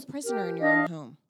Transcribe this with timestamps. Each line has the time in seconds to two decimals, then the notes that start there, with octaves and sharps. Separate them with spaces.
0.23 G4 A#4
0.59 D4 D#5 F5